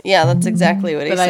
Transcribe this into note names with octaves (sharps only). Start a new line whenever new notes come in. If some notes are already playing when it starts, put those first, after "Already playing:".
C3
F3
A3
F3
G3